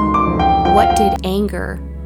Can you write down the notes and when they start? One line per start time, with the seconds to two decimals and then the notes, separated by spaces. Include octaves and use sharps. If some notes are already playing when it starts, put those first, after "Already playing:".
Already playing: D#3 G#3 D#4 C6
0.14 D6
0.27 F2
0.39 G5
0.65 F3 G5
0.77 F5
0.90 G5